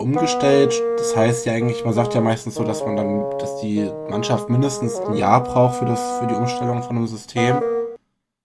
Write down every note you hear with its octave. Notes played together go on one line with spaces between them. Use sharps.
B3
A#3
A#3
G#3
D#3
C#3
D#3
G#3
G#3
A#3
F#3
G#3
A#3
B3
B3
B3
A#3